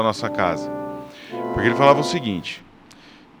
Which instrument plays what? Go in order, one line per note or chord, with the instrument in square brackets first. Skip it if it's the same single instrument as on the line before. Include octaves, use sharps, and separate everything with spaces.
[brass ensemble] D2 C3 G3 D4
B2 A3 C4 F4 B4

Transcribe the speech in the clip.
a nossa casa. Porque ele falava o seguinte,